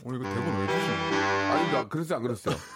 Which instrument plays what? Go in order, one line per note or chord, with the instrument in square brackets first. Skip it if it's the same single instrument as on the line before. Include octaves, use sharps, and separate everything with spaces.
[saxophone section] G2
E3 G3
G2
E3 G3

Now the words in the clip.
오늘 이거 대본 왜 주신 거죠? 아닌가 그랬어요 안 그랬어요?